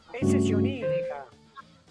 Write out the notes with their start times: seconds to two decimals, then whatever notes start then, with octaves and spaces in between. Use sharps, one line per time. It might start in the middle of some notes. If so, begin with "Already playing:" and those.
0.22 G2 C#3 A3 C#4 F#4
0.82 C5